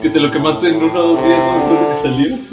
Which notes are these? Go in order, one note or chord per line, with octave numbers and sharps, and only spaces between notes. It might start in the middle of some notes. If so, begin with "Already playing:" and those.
Already playing: A2
A2
C3
D3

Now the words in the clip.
Que te lo quemaste en uno o dos días ¿no? después de que salió.